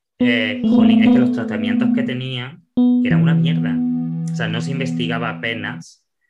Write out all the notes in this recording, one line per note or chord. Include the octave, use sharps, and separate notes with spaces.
B3
A3
B3
A3
B3
B3
E3